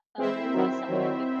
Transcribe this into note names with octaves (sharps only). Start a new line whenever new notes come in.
E3 G#3 C4 E4 C5 E5
D#3 F#3
D#3 F#3